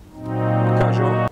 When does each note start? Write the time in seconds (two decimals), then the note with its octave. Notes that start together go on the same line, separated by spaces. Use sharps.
0.13 A#2 F#3 C4 D#4
0.86 D#4 F#4